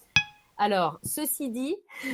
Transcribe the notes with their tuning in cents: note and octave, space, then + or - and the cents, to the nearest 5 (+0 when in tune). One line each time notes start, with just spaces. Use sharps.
G#5 +10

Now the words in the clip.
Alors, ceci dit,